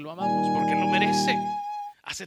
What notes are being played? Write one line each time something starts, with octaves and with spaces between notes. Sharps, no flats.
A#2 D#3 G3 G#5